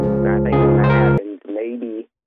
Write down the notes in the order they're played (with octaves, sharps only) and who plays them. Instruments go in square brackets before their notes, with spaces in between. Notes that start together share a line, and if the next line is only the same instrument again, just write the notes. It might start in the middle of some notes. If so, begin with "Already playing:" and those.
Already playing: [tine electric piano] C#2 C#3 F3
C#2 C#3 F3 G#4
C5
A#4